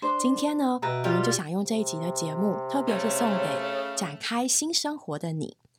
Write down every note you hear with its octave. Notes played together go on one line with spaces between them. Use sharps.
D4 C5
B2 B4 E5 G5 A#5
G3 F4
C3
C#3 A3 A4 C#5